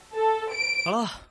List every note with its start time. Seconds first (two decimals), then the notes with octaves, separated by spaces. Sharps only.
0.14 A4
0.52 D7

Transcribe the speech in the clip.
好了，